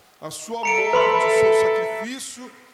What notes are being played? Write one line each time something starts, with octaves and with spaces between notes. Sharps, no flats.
A4 E5 A#5 C#7 D7
B4 B5 C6